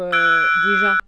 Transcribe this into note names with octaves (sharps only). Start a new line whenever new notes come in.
E6 F#6 G#6 D7